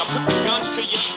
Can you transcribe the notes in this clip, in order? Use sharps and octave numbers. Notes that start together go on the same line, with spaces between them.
D3
F#3 B3 D#4 G4
A3
D4 F4